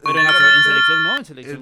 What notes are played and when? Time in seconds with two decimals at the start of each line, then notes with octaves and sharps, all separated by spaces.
0.06 C#6
0.17 A6
0.29 F6
0.40 A6